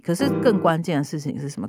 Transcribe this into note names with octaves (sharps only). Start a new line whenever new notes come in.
G#2 E3 G3 A#3